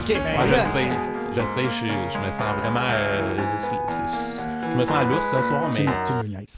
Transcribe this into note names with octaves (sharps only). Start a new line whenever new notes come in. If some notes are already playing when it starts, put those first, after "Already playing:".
Already playing: A#2
C#4
F#2 A#4
G#3
B2 G#4
A#3
G#2 A#4
A#3
C#3
G#3
C#2 B4
G#3
C#2 E5
E3
G#2 G#5
B3
E2
A#3
D#2 F#5
E3
F#2 B4
G#3
A#2
D#4
F#2 A#4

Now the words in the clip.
ok, mais Ouais, je là, sais, je sais, je, je me sens vraiment. euh, je me sens à lousse ce soir, mais tu nous niaises.